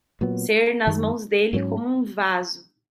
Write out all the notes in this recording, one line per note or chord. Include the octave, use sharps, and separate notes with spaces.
A#2 F#3 B3
F#2 D#3 G#3
G#2 F#3 C#4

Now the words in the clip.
ser nas mãos dele como um vaso,